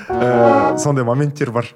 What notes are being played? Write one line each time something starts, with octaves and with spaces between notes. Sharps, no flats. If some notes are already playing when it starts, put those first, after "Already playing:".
A#2 F#4 F#5
A#2
F#4 F#5
C#4
D#4 D#5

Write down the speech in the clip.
ә, сондай моменттер бар.